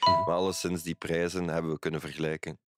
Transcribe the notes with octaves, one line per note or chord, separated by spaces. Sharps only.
E5 B5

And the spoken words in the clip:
Mm -hmm. Maar alleszins die prijzen hebben we kunnen vergelijken.